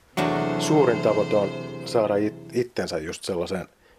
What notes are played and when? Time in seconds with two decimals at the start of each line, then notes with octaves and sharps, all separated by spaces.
0.17 E2 C3 F#3 A3 D4 F#4 C5